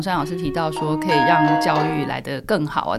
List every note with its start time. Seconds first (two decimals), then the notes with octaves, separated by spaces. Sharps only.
0.18 F#4
0.76 D#4 A#5
1.09 G#3 F5 A#5 G#6
1.45 C#3 F#4 B4
1.75 B3 G4 G#4 A#4